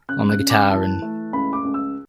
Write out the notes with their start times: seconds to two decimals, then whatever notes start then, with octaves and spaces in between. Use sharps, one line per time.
0.09 C#3 F#6
0.29 F#6
0.39 C#3
0.50 D6
0.70 E3 A5
1.02 A3
1.33 C#2 B5
1.53 D6
1.64 C#2
1.74 E6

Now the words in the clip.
on the guitar and